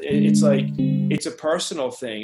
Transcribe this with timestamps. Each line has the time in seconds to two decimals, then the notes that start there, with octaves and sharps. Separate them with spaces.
0.10 D3 G#3 D4
0.78 D3 G3 C4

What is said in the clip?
It's like it's a personal thing.